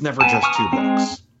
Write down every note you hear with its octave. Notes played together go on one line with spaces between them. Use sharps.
B3 G#5 A5
G#5 C#6 D#6 F6
A#5
G#3 C4